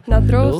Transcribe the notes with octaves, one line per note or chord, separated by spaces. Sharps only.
G#1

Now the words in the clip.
Na druhou jo?